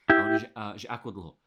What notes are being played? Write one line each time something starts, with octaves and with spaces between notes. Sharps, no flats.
E4 G4